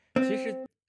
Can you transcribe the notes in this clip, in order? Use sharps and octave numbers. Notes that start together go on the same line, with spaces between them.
C4